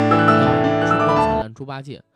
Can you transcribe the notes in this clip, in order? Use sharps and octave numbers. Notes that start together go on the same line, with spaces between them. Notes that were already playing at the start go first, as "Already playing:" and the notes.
Already playing: A2 D4
E3 E6
F#6
A3 E6
A2
D4
E3 F#6
E6
A3 D6
B5
D2 A5